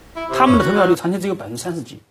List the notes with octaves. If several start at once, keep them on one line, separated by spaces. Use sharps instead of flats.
E4
C3
C#4
F#4
F#3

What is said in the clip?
他们的投票率常年只有百分之三十几。